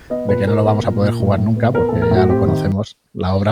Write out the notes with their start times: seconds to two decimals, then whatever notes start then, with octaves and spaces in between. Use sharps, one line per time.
0.10 B3 D#5
0.29 A#2 B4
0.47 A#2 A#4
0.65 B3
0.83 A#2
1.01 A#2
1.20 A2
1.38 A2
1.56 B3
1.74 B3 A#4
1.89 A2 A4
2.02 A#4
2.11 A2 F#4
2.29 C4 G4
2.47 D#3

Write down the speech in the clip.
de que no lo vamos a poder jugar nunca, porque ya lo conocemos, la obra,